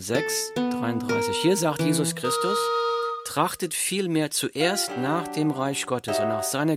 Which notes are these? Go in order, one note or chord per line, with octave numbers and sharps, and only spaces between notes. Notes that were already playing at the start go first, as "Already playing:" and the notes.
A4
B3
A#4
E3
A#4 D#6
F4 G4
F#3 D4 G4
D#4 F#4 G4 C#5 D#5 E5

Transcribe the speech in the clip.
6, 33. Hier sagt Jesus Christus, trachtet vielmehr zuerst nach dem Reich Gottes und nach seiner